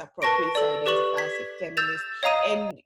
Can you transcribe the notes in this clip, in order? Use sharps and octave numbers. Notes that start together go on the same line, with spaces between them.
A#4 B4 A5 C#6 A#6 D7
A4 D5
G4 B4 D5 C#6 F#7
G#6 B6
E6 G6 A6 E7 F7
C#5 D#5 F5 A#5 D#6 D#7